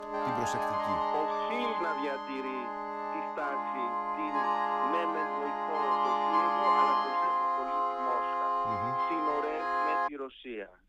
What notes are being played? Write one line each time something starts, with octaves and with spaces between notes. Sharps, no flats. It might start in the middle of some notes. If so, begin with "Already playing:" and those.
Already playing: G#3 D4 G#4
G5
F5
G5
G#5
G5
G#5
C6
A#5
C6
A#5
D6
C6
G#3 D4 F4 G#4
A#5
G#5
A#5
G5
G#5
A#5
C6
A#5
C6
D6
C6
C6
C4 F4 G#4
C6
C6
C6
A#5
G#5